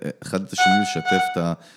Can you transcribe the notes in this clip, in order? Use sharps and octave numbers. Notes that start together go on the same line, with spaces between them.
F#5
F#5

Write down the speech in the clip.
אחד את השני לשתף את ה...